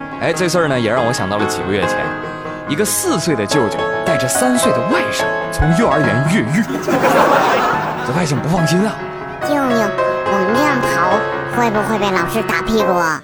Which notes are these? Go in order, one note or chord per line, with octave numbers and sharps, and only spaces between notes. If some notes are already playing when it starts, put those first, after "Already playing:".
Already playing: D#3 C#4
C#4
D#3
C#4
C#4
D#3 G#4
C#4
G#2 F#4 A4
D#3
D#3 G#4 C5
D#3
D#3
D#3
G#2
G#3
E3
G#3
C#4 A4 C#5
E3
A4 C#5
E3
C#5 E5
C#4
C#4 D#5 F#5
E3 E5
C5 D#5
G#3
G#4 C5
C#4
E3 A4 C#5
E3
E3 F#5
E5
G#3 D#5
C#5 E5
D#2 E5 G#5
D#2
C#3
F#3
C#3
C#3
F#3
F#3
D#2 F#5 A5
F#3
F#3
D#2
C#4 E5 G#5
C#3
F#3
C#3
C#2 D#5 F#5
C#2
C#5 E5
F#3
C5 D#5
F#3
F#3 G#4 C5
C#2
G#4 C5
C#2
G#4 C5
C#3
D#5
C#2 A4 C#5
C#2
C#2
C#2
F#3
C#2
F#3
F#3
C#3 C5 D#5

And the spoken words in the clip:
哎，这事儿呢，也让我想到了几个月前，一个四岁的舅舅带着三岁的外甥从幼儿园越狱，这外甥不放心啊。舅舅，我们这样跑会不会被老师打屁股？